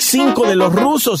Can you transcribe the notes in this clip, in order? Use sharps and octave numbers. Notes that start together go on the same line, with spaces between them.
F4
D#4 F#4
C#4 F4
B3 D#4
C#4 F4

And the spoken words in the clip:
5 de los rusos,